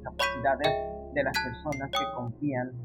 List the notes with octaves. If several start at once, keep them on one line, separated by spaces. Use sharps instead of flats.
C#5 B5 C#6 G6 B6 D#7
G#4 D#5 E5 G5
A5 F#6 G#6 B6 D#7
C7
C#5 G5 D#6